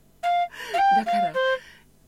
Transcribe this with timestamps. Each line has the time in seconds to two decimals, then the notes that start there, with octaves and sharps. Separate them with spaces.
0.23 F5
0.73 F5
0.78 G5
1.06 F5
1.34 C5